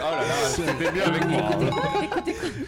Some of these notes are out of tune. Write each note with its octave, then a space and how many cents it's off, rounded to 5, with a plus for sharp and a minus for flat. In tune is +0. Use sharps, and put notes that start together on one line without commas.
G5 +0 B5 +0
D3 +0 F3 +30 E4 +0
G#5 +0 C#6 -40